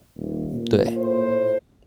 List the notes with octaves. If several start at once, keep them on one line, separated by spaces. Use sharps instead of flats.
D#1
A#2
A2 C5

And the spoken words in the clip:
对。